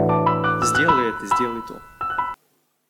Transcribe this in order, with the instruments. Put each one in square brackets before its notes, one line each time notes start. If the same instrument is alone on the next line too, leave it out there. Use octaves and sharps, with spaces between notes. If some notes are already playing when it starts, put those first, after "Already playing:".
Already playing: [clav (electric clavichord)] A2 E3 D4 F#4
[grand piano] A5 D6
B5 E6
D6 F#6
E6
F#6
B5 E6
B5 E6
E6
F#6
B5 E6